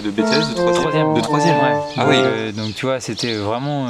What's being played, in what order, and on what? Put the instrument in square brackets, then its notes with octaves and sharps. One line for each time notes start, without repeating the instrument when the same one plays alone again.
[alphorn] A3 [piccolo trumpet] A#4
[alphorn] F3 [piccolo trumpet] C5
[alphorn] D#3
[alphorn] D3 [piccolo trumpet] A5
[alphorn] C3 [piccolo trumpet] F5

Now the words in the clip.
De BTS De troisième? Troisième. De troisième? Ouais. Ah donc, oui. euh, donc tu vois, c'était vraiment.